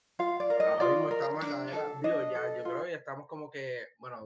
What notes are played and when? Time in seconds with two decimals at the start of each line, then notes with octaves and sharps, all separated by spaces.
0.19 F4 F5
0.40 D5
0.50 A#4
0.60 D#5
0.80 F4 D5
1.11 A#4
1.42 D4
1.73 A4
2.04 D4 D#5
2.35 A4
2.65 F4